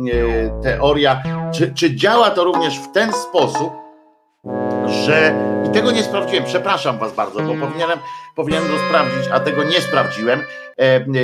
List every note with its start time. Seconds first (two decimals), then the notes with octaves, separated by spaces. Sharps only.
0.13 A1
1.25 E3
2.15 C#5
2.54 C#4 G#4 B4
3.09 F4 B4
3.38 A3 D#4
3.55 D#4 A4
4.46 G#2 B2 C#5
7.38 D#3
7.82 B5
8.51 F#3 C4 A#4 C#5 C6 D#6
9.46 D5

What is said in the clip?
y, teoria, czy, czy działa to również w ten sposób, że i tego nie sprawdziłem, przepraszam Was bardzo, bo powinienem, powinienem to sprawdzić, a tego nie sprawdziłem. E, e,